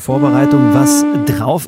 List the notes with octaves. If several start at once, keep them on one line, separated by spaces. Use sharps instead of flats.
D4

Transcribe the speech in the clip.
Vorbereitung was drauf.